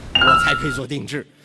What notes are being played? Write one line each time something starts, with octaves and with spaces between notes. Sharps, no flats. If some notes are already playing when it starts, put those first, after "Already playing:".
F7
F6
E6